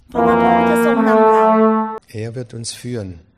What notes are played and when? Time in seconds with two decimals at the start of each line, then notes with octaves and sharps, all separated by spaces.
0.14 F2 E3 A#3
0.96 A3